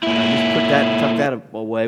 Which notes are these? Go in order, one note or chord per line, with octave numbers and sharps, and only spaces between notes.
A#2 E4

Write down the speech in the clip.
uh, just put that, tuck that away.